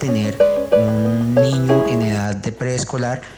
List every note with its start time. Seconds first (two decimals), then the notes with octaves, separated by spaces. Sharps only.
0.08 C#4
0.24 C#4
0.40 G#3 B4 D5
0.56 C#4
0.71 E3 B4 D5
0.88 E3
1.05 B3
1.21 E3
1.36 E3 A4 C#5
1.53 E3
1.69 C#4 E4 G#4
1.85 G#3
2.02 F#3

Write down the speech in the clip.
tener un niño en edad de preescolar